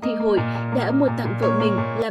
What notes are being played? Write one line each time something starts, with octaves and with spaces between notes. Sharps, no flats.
A#3 D#5
A#3
A#2
A#2
A#3
A#3
A#2
A#2
A#3 C#5
A#3
A#2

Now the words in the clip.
thi hội đã mua tặng vợ mình là